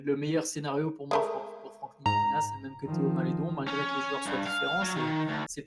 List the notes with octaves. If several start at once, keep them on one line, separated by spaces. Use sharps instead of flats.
G#3 A3 A#4
G#2 A#5
D#3 F3
C#4
G2
F5
F#3
D#3
D2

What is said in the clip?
le meilleur scénario pour moi, pour Franck Nikina, c'est le même que Théo Malédon, malgré que les joueurs soient différents. C'est de